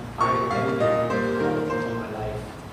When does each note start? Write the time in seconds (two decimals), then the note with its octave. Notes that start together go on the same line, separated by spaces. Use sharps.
0.20 A#2 C#6
0.50 G3 A#3 F5
0.80 A#2 D#5
1.10 G3 A#3 C5
1.40 D#3 A#4
1.70 A#3 C5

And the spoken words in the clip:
I envy a lot of people in my life